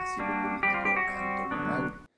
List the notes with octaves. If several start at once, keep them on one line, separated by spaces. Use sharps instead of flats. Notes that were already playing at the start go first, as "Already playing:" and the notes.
Already playing: F#4
G3 A#3 D4
G3 C4 G4
F4
G4
F#4
G3 C4
D3 F#3 B3 D4